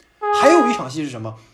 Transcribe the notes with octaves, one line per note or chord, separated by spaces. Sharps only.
G#4